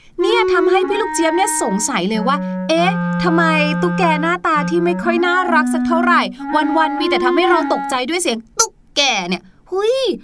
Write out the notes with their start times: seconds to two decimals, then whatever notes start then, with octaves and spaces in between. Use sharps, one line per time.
0.21 F4
0.30 F#4
0.83 C#4
0.91 D#4
2.12 F#3
2.74 F3
4.56 F3
4.71 F3
4.86 F#3
5.02 A#3
5.17 C#4
5.48 B3
6.38 C#4
6.50 D#4
6.62 C#4
6.99 F4
7.19 F4
7.40 F4
7.52 D#4
7.60 C#4